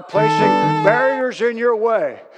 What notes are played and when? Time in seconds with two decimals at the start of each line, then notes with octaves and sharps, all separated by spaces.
0.15 D#3 A4
0.38 G3 B3 D4
0.62 D#3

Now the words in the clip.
placing barriers in your way.